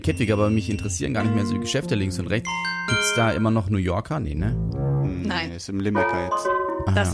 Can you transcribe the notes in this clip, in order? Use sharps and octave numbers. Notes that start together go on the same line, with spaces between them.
F2
A#3 F4
F3
A#5 C6 C7
G6
G#3 F6 D7 G7
A1
C#2
F4 A4 C#5 F5 G#5 A#5
D#5 C6 D#6
F#4 C#5
E4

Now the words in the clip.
Kettwig, aber mich interessieren gar nicht mehr so die Geschäfte links und rechts. Gibt's da immer noch New Yorker? Nee, ne? Nein. Nee, ist im Limbecker jetzt. Das ja.